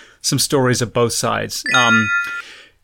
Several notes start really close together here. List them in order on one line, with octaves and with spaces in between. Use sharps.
A6 B6 D#7 F6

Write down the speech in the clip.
some stories of both sides. Um,